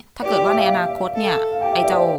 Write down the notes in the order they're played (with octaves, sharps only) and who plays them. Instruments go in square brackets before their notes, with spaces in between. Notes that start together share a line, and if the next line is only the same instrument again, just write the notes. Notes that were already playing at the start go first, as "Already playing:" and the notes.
[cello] G4 [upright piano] D5
[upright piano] D5
E5
F5
[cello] A4
[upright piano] F5
[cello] G4 [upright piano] G5
[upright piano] E5
D5
C5
D5